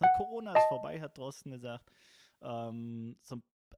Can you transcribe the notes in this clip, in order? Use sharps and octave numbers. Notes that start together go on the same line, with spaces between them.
F#5
D#5 A5